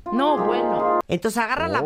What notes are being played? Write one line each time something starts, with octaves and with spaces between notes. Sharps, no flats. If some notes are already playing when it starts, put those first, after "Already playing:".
F4
G4
G#4
A#2 F3 G#3 D#4 G4 A#4
F4 G#4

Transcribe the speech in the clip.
No, bueno. Entonces agarra la Oh.